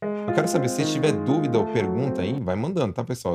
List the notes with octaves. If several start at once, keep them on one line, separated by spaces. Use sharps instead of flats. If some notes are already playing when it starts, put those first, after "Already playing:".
G#3
F4
C4
D#3
G#3
F4
A3
F#3
C4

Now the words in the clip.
Eu quero saber, se tiver dúvida ou pergunta aí, vai mandando, tá, pessoal?